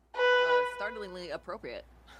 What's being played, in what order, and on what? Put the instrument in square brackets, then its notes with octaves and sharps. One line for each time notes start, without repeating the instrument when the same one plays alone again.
[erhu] B4